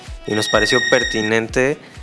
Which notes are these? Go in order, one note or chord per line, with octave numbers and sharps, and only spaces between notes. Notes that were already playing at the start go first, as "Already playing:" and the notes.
A#6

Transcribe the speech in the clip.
y nos pareció pertinente